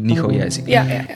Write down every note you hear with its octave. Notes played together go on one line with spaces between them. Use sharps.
E3
C3
C3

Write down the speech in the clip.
njihov jezik. Ja, ja, ja.